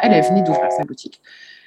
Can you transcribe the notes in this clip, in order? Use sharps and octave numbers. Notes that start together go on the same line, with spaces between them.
F#4 D#5 F#5
C5 E5 G#5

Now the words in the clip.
Elle est venue d'ouvrir sa boutique.